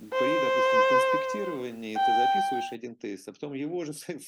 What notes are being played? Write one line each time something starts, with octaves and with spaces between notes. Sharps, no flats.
C5
G5